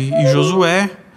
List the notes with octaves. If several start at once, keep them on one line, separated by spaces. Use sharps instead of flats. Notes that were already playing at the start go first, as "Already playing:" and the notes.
E5
C5
F#4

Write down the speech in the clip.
e Josué